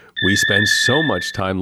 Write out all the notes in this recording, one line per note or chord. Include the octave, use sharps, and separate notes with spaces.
A6